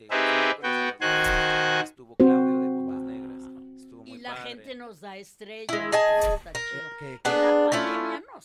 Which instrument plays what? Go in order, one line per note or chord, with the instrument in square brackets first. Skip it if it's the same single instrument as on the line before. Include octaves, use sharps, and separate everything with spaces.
[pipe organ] C4 D#4 G4 G#4 B4 E5
B3 F#4 G5
D#3 F#4 C5 G#5 F#6
[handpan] C4 F#4 C5
[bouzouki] G#3 E4
G#4 D#5 G#5 A5
A#4
B3 D4 G#4
A3 C#4 E4 F4